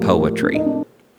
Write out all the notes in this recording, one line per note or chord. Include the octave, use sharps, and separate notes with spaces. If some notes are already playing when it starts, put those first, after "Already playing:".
Already playing: A2 F3 A#3 G4
D4
D#4
D4